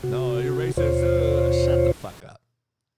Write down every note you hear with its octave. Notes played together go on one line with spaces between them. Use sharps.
C3 F#4
D#2 B2 F4 C5 C#5